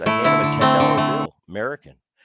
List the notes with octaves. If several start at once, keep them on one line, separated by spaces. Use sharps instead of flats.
A3 E4
D3 E4
D3
A3 C4
D3
C4
A3